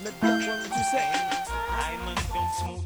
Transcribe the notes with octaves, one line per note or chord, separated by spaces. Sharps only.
A3 E4 F5 G6
G5
A#4
A5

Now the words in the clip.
mettre bien toi-même, tu sais. I man don't smoke